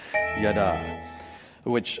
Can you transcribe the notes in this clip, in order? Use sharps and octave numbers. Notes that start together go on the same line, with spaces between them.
E2 A4 D#5 E5 G#5 A#6 D7